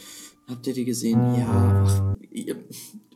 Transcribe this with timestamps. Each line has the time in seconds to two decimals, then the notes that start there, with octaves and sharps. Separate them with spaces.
1.12 B2
1.46 G2